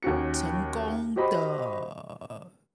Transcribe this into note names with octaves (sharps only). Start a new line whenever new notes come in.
D#2 C#4 F#4 C#7
F#4 G4 C5 D#5 B5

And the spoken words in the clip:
成功的